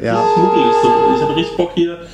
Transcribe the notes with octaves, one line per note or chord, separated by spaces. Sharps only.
G#4 A#4 A5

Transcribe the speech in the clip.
Ja. Richtig muckelig. So. Ich habe richtig Bock hier,